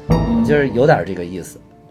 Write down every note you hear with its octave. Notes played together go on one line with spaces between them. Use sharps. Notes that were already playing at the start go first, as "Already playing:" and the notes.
G#1 D#2 E3 A#5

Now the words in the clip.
面，嗯就是有点这个意思。